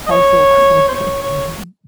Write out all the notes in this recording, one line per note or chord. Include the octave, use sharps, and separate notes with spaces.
D#5
C#5
C5
C#5
C#5